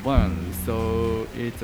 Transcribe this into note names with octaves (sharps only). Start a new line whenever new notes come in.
E2 F#3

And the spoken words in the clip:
one, so it's